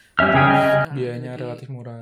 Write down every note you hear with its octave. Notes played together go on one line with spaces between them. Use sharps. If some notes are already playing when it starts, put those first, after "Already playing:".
G3 C#4 E5 F6
C#3 G#4 G5 G#5
D#5 F6